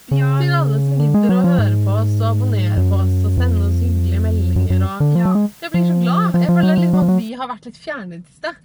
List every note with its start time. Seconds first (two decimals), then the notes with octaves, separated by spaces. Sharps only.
0.11 C#3
0.99 D3
1.14 G#3
1.29 F#3
1.44 F3
1.59 G#2
2.77 F#2
3.37 F2
4.56 F#2
4.70 F#2
5.00 D3
5.15 F3
5.25 F#3
5.35 G#3
5.74 F3
6.34 F3
6.49 F3
6.63 F#3
6.78 F3
6.93 F#3
7.02 F3
7.08 F#3